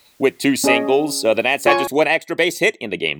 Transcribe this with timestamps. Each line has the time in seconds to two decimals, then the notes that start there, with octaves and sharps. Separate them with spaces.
0.64 C#4 G#4 D#5
1.66 F4 C#5 G#5 C#6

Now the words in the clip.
with two singles. Uh, the Nats had just one extra base hit in the game.